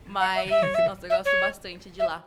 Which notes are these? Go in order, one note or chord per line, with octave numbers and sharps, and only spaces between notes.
F#5
E5
E5
C#5
E5
E5
C#5
E5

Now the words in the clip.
Mas, nossa, eu gosto bastante de lá.